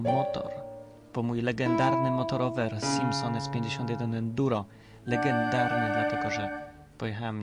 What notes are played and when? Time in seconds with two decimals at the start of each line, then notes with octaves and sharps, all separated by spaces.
0.05 C#5 D5 F5 G5
1.66 E4
2.82 C#3
5.08 D4 D5 F#5 G6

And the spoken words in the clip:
motor. Po mój legendarny motorower Simpson S51 Enduro. Legendarny dlatego, że pojechałem